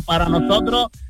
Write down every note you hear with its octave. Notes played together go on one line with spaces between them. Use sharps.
B3 D4 F#4 F#5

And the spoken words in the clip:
para nosotros